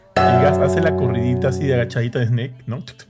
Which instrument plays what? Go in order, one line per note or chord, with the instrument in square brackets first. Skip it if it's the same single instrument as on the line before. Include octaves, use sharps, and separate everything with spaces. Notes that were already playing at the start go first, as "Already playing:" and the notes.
[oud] F#2 E5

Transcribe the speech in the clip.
que Gas hace la corridita así de agachadita de Snake, ¿no?